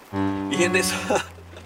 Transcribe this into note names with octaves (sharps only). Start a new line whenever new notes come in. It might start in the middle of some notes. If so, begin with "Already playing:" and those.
G2
F#3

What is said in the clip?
Y en eso